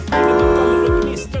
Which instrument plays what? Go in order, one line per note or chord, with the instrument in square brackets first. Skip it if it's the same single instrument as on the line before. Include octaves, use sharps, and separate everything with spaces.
[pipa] D3 [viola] E3 D4 [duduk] F4 [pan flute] G#4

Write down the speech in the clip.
flingorna faller och gnistrar.